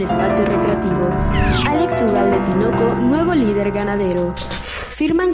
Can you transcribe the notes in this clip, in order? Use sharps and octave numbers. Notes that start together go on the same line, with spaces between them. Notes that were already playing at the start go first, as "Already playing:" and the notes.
Already playing: D2
C3 F3 A3 E4 F5
E5
D2 D5
C3 F3 A3 E4
D2
D3 G3
D2
D3 G3
B2
B3 F4
B2 E5
B3 F4
C2
C3 F3
C2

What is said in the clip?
espacio recreativo. Alex Ugal de Tinoco, nuevo líder ganadero. Firman